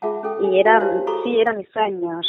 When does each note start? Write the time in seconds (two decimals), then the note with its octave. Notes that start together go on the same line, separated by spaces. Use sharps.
0.02 F4 G#4 E5 F#5 A5
0.23 C#4 G#4 A4 G5
0.44 G#5
0.65 F#4 A#4 B4 D#5 F5 G#5
0.80 E4 F4 G4 C5 C#5 A5
1.07 F#4 G#4 A4 A#5 B5 C#6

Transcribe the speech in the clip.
y era, sí, era mi sueño.